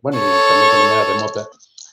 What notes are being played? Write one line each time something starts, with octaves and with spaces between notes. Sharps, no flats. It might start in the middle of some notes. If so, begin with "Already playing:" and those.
A4 C#5